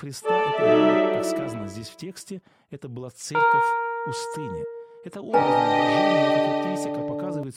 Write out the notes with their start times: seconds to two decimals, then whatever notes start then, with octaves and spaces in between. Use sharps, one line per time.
0.24 A4 D5 A5
0.57 F#3 G3 D#4 A4 D5 E5
1.15 E4
3.35 A#4
5.33 D3 G4 B4 D#5 G#5 A#5